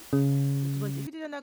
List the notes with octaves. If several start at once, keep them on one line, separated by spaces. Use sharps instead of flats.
C#3